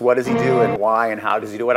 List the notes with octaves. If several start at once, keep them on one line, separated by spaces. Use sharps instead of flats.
C3 E3 A3 A#3